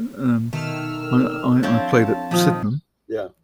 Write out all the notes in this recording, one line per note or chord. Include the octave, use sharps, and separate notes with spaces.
B2 D#3 A3 E6 F6
F3 C4 D4 E4 C#5 A5 G6
A#2 D#3 F3 G4 A5 D#6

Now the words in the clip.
um, I, I, I played at Sydenham, yeah.